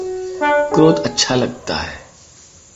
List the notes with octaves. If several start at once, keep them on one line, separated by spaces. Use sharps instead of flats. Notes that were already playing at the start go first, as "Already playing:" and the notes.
Already playing: F#4
D4
D4 G#4